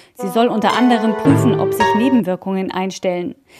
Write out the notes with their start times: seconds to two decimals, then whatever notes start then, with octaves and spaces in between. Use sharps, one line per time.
0.19 B3
0.70 A3 G#4 B4 F#5 C6
1.25 A2 D#3 G4
1.80 C#5 A#5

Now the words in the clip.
Sie soll unter anderem prüfen, ob sich Nebenwirkungen einstellen.